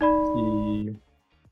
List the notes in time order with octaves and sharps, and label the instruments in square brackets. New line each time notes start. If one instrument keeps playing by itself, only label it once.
[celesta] D#4 D5 B5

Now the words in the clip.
E,